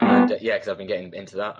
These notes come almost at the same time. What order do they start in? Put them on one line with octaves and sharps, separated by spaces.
A#2 G2 B3